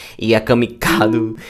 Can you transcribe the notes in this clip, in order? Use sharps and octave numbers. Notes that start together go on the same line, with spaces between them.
E4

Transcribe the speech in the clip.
e a Kamikado